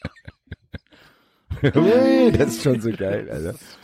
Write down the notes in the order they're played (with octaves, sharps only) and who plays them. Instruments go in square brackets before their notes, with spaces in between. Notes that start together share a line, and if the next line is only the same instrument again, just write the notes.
[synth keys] A#3 E4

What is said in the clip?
Ui, das ist schon so geil, Alter.